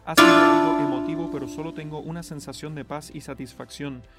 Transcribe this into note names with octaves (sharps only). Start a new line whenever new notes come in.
D4 E4 F4 D5